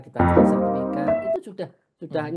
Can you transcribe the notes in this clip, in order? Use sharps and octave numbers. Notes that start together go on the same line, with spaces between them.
F2
G3 A#3 C4 D#4
E5